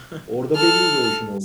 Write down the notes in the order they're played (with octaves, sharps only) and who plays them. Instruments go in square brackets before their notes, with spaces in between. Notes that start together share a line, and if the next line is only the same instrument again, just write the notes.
[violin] A4 F6